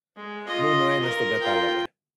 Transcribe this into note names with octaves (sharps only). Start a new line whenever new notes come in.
G#3
F4 D#5
A#4
F4 G5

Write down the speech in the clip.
Μόνο ένας τον κατάλαβε